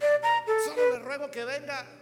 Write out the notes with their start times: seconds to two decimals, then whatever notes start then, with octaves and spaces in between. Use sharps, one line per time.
0.02 D5
0.23 A#5
0.47 A4
0.76 B4